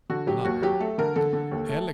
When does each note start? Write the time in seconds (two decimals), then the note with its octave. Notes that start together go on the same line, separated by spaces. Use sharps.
0.10 D3 F#4
0.27 F#3 G4
0.45 D#2 F#4
0.62 F#3 G4
0.80 A3 A4
0.98 D3 A#4
1.16 D3 A4
1.33 D3
1.51 D#2
1.69 A3